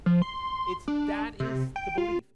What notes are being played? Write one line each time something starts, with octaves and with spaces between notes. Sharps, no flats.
F3
C6
D4
C3
G5
F4